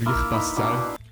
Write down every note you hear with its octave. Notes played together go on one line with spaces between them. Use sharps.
A#3 E4 F4 A#4
D#4 E4 B4
B2 A#3 D4
B4 G#5 C6